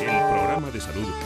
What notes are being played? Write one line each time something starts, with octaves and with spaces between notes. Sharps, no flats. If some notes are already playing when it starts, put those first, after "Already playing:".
Already playing: D3 G#3 D4
G5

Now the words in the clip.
El programa de salud